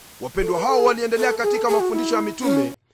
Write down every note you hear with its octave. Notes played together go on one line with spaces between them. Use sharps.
A4
B4
A4
G#4
A4
G#4
A4
G#4
F#4
E4
C#4